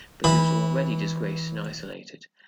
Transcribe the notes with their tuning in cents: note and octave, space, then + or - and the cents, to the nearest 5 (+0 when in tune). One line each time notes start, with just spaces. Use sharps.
E3 -25 B5 +0